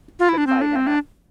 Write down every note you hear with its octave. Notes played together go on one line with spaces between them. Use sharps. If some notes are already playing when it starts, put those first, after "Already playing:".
F4
E4
D4
C4
D4
C4
D4